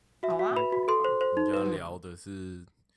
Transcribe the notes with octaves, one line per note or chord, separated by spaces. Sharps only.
F#4 E5
F#4
B4 B5
F#4
A4 C6
C5
C5
D#4
B4